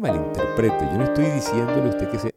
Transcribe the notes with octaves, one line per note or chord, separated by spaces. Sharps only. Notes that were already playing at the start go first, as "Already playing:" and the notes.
D#3 G#3 D4 D#4 D#5
C5
G4 G5
D4 D5
C5
A#4
D4 D5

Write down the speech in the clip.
malinterprete, yo no estoy diciéndole a usted que sea